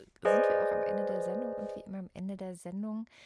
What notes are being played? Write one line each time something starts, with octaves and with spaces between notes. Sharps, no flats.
G#4 B4 C5 D5 D#5 G#5